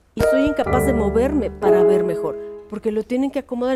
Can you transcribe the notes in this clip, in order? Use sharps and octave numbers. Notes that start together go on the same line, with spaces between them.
A#4 D#5
D2 G3 D6 B6
G#3 E4 G#4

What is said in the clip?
y soy incapaz de moverme para ver mejor, porque lo tienen que acomodar.